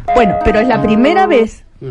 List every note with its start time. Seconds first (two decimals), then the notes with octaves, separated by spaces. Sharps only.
0.08 G#3 F5
0.41 D#4
0.73 G#3
1.05 G#3